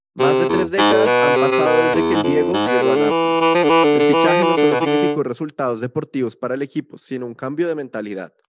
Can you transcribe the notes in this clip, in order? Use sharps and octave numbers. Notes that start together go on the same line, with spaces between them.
C3
E2
G#2
A2
B2
C3
C3
B2
E2
G#2
F2
G#2
B2
C3
D3
E3
E3
F3
D3
E3
D3
D3
E3
F3
E3
D3
B2
E3
D3